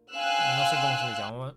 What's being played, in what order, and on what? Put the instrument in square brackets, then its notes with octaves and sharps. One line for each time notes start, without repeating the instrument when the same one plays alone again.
[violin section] F5 G5 G#5 C6 E6 F#6